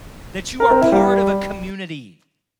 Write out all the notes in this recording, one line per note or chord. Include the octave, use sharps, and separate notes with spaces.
A#4
C4
E4
G3